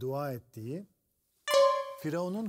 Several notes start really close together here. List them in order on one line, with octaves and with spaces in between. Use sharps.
D5 C6 C#5